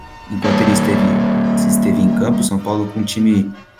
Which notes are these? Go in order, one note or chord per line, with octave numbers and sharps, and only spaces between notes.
G3 A#3 C#5 A5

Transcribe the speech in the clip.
enquanto ele esteve, esteve em campo. São Paulo com um time